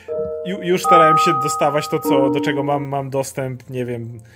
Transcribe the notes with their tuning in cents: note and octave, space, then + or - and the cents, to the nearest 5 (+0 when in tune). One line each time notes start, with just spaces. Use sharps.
A#4 +0 D#5 +0
A#4 +0 G5 +0 D#6 +10
D4 +0 A#4 +0 A#5 +0